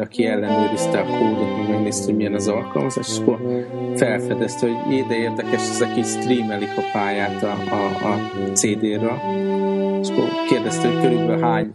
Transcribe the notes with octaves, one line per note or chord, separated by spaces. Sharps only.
B3
A3 D4
E3 C4
B2 D4
G2 C4
A2
G2
C4
A2
B2
B2 C4
D4
A2
F#4
F#4
G4
G4
G2 F#4
G2
G2
A2
G2
A2
A2 D4
G3
E4
E3 F#4